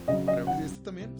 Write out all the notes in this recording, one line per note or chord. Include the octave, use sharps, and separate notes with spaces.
C#3 F#3 D#5
D#5
F#5